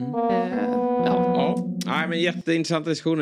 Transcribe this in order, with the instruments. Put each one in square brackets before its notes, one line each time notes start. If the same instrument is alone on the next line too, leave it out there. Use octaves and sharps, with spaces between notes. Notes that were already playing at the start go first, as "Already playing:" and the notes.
Already playing: [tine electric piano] B3
[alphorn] A#3
[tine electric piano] A#3 [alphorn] B3
[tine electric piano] F3
F#3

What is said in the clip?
Eh, ja. Ja, Nej, men jätteintressanta diskussioner.